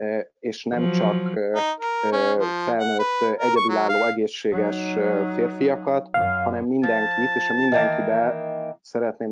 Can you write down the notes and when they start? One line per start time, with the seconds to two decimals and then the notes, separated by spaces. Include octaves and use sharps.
0.73 F3 F#3
1.55 D#4
1.80 A#4
2.12 C#4
2.38 F3
2.79 F#5
2.99 B4
3.38 A#4
3.56 C#6
3.69 F#3
3.89 F5
4.52 F#3 D#4
6.14 F#2 F5
6.83 F3 A5
7.72 D#3 E3 A#3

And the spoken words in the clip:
és nem csak felnőtt, egyedülálló, egészséges férfiakat, hanem mindenkit, és a mindenkibe szeretném